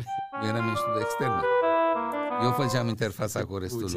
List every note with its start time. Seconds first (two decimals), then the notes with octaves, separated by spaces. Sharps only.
0.07 G5
0.33 C#4
0.59 F4
0.75 D5
1.00 A#4
1.23 G4
1.43 B4
1.62 E4
1.95 A#3
2.13 D4
2.30 B3
2.59 C5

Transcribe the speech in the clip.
externe. Eu eram ministrul de externe. Eu făceam interfața cu restul Uite.